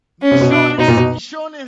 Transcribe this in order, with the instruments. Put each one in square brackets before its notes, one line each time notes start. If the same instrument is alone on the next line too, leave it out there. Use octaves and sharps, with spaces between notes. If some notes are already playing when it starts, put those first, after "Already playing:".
[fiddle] C#4
[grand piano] C3
B2
[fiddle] D4
[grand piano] B2 [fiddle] D#4
[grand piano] A#2
B2